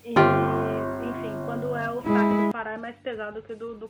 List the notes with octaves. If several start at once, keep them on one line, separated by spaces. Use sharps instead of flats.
G1 C4 F4 G4
G#3 E4